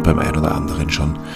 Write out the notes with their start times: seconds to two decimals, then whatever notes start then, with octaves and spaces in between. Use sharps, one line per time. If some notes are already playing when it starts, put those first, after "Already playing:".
Already playing: F#2 D#3 G3 A#3
0.10 D6
0.18 D#3 D#6
0.43 F#2 D6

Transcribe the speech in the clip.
beim ein oder anderen schon